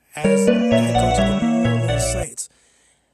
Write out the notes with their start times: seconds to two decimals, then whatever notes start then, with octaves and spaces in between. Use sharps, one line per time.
0.24 G3 A#4 C#5
0.47 A#3 B4 D5
0.71 A#2 C#5 E5
0.94 A#1 D5 F#5
1.11 F#5
1.18 G3 C#5 E5
1.42 A#3
1.65 A#2 C#5 E5
1.88 A#1 D5 F#5